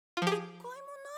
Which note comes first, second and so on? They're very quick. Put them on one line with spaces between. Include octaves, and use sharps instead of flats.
F4 F3 G4 G#4